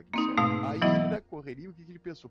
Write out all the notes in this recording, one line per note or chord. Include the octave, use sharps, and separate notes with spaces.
A#3 C4 D#4
G#2 B2 A3 F5 E6
E3 F#3 B3 E4 D#5